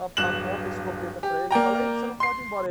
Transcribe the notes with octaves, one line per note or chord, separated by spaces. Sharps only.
D1 G1 F#6 E7 F#7
G4
A#3 D5 G5 A#5
C6 C7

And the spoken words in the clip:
aponta a escopeta pra ele e fala, ei, você não pode ir embora.